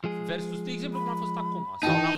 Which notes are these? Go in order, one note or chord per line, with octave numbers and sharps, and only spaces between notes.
F3 G#3 G#4
B5
E3 D#4 G5 A5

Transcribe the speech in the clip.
versus, de exemplu, cum a fost acum, sau la Nici.